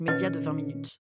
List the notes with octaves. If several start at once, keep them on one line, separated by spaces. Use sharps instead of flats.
A#2 D#3 C#4 B4 D#5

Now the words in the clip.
média de 20 minutes.